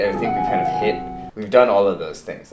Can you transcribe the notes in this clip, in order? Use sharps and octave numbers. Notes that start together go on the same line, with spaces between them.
A4
C3 D#3 F#3 G#4
F#5
G#5
C3 D#3 F#3 F#5
F#5
G#5
C3 F#3 F#5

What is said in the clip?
And I think we've kind of hit. We've done all of those things.